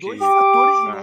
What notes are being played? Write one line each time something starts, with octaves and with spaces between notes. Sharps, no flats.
G4 D6